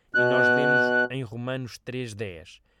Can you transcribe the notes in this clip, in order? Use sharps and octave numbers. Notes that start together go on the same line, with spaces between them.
B2 F#6